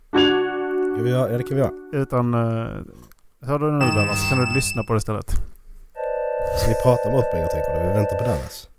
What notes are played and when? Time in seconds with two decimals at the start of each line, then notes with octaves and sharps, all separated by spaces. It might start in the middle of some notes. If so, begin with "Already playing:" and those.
0.13 D4 F#4 G#6 F7
3.81 G2 D#3 E7
5.96 B4 C5 D5 D#5 A5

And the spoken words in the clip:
Ska vi göra? Ja det kan vi göra. Utan... Uh, hör du nu Dallas? Kan du lyssna på det istället? Ska vi prata om återspringare tänker du? Vi väntar på Dallas.